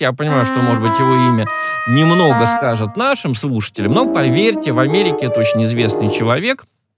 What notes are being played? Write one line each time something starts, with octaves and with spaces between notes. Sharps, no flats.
C4
E4
D#5
A#3
G3 B3 C#4 E4
D#4
D#4 F#4 G#4 A4
D5
D#3 D4 F4 F#4 G#4